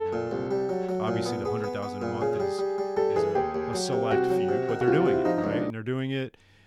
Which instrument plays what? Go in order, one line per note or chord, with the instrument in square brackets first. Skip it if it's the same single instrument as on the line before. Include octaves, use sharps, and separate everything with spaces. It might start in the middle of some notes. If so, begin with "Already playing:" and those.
Already playing: [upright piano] A4
[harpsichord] A#2
C2
G3
F#3
F#3
A#2
B3
[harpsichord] B3 [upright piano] G#4
[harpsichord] B3
B3
A#2
[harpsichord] C#3 [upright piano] G#4
[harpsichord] G3
G3
G3
[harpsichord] G3 [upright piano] A4
[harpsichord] E3 [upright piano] G#4
[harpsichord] D#2 [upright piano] G4
[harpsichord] D#2
F#3
C3
[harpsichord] C2 [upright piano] F#4
[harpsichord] F#3
C3
D#3
[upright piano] F#4
[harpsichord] C2 [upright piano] F4
[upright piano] F4
[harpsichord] C3
[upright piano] E4
[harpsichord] F3 [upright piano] D#4
[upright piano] D#4
[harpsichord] C#2
[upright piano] D4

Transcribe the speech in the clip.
Um, obviously, the 100,000 a month is is a, a select few, but they're doing it, right? And they're doing it